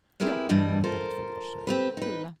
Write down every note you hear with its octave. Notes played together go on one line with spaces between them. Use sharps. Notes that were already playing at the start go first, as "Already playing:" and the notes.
C4 E4 G4 G#4 A#4 B4
G2 E3 G3 D4 D#5
F4 A4 A#4 C5
C4 G4 B4
D#4 B4